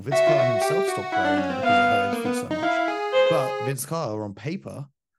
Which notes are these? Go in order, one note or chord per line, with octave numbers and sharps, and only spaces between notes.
F#4 E5
F4
F#4
G4
F#4
E4 F#5
D4
C#4
C4
B3 F5
A#3
B3
D#4
E4 F5
G#4
C5